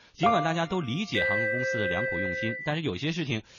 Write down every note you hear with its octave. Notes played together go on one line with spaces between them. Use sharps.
F5 D6
C5 B6